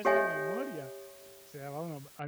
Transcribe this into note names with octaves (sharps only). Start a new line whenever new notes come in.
G4 A4 C#5 D#5 E5 G#5